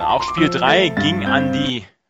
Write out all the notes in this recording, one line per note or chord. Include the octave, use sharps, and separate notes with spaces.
A5
A#5
C6
D6
F3 E6
A3 A6
G2 A6
C4 G6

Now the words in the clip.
Auch Spiel 3 ging an die